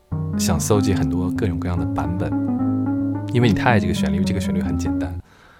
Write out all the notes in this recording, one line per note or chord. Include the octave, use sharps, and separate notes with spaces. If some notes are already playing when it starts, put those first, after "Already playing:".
F#2 D#3
G#3
D3 A#3
C4
D3
F#2
G#2 C#4
D4
G#2
C#4
B3
G#2 C4
C#4
G#2
D4
D3 C#4
G#3
D3
G3
F2 F#3
G3
F2 C4
C#4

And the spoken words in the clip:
想搜集很多各种各样的版本，因为你太爱这个旋律，因为这个旋律很简单。